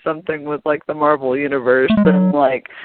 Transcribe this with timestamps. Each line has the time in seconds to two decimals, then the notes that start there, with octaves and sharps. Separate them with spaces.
1.90 A3
1.97 G#3
2.05 F#3